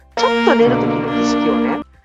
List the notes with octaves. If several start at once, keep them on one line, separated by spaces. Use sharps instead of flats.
A#3 A#4
B2 D3
D4